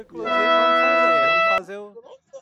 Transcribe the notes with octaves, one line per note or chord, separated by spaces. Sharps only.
B3 E4 E5